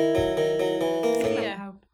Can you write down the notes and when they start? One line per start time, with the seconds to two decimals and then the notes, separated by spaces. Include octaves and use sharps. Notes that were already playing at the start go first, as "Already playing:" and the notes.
Already playing: D#3 E4
0.15 F#3
0.37 D#3
0.60 F#3
0.81 E3
1.03 A#3
1.24 A2